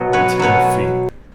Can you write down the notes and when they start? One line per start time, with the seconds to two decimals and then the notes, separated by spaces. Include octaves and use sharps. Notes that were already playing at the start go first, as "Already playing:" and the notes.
Already playing: B2 F#3 D#5
0.13 B4 C#5
0.39 B2 F#3 B4 C#5